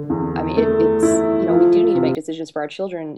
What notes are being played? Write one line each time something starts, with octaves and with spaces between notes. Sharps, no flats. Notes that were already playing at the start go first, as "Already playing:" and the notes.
Already playing: D3
E2
A3
E4
F3
C3